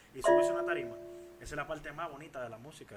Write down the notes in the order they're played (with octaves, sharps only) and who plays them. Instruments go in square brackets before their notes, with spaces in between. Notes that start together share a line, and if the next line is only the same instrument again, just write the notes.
[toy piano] F4 D5 E5 C6